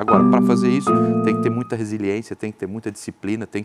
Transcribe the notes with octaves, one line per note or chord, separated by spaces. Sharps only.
D#6
B2 G3 D6
A#2 F3 A3 D#6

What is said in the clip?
Agora, para fazer isso, tem que ter muita resiliência, tem que ter muita disciplina, tem